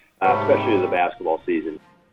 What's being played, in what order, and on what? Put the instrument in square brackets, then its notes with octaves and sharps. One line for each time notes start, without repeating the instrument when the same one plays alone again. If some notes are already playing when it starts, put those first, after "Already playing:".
[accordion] G#2 C3 [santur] G3 A3 [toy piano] B4 C#5